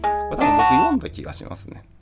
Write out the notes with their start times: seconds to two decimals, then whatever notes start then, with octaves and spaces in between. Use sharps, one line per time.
0.04 G#3
0.41 D4 D#4 A5
0.59 F#4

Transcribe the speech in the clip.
これ多分僕読んだ気がしますね。